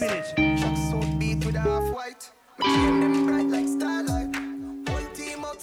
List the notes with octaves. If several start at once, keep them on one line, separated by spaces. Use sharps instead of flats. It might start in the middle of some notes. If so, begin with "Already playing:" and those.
D#5
C#2 D#3 D#4 G5
G#4
C#4 G4 B5